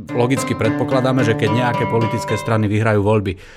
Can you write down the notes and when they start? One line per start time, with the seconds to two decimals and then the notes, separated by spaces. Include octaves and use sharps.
0.09 D3
0.37 C4
0.64 D3
0.91 D3
1.19 D3
1.47 G3
1.74 G3
2.01 G3
2.29 C5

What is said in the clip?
logicky predpokladáme, že keď nejaké politické strany vyhrajú voľby